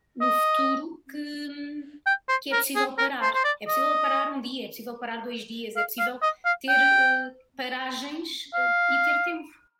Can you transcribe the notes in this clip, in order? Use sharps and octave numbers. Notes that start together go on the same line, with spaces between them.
D#5
G5
C5
A#4
G#4
A#4
C5
C5
D5
D#5
F5
F5
D#5
F5
G5
F5